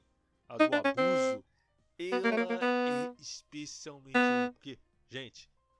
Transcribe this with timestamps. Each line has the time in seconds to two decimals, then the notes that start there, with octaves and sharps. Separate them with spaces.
0.60 D#4
0.72 D4
0.84 C#4
0.98 C4
2.12 B3
2.24 A#3
2.32 A3
2.37 A#3
2.50 A#3
2.62 B3
4.14 B3